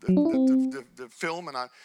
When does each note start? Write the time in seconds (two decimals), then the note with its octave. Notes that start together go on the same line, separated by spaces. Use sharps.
0.09 F#3
0.17 D4
0.25 E4
0.34 C4